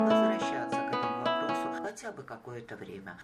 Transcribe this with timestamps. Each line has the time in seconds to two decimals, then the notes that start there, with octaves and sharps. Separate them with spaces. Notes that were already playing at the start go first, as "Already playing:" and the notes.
Already playing: A3 B3 C#4
0.10 E4
0.41 C#4
0.72 C#4
0.93 B3
1.03 C#4
1.26 E4
1.49 C#4